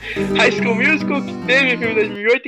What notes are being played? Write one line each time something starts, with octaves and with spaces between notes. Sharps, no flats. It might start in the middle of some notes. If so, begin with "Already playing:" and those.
D3 G3 B3 D#4 G4
D#4 G4
F4 G#4
C3 G3 C4
B2 G3 B3 D4 D#4 G4
F4
F4
F3 C4 D#4
B2 B3 D4 D#4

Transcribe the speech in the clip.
High School Musical, que teve filme em 2008.